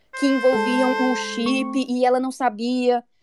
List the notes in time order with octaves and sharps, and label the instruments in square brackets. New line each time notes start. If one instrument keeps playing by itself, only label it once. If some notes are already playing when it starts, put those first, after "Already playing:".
[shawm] C5
[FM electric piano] G#3 A4 [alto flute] A5
[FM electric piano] A3 C#6 [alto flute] C4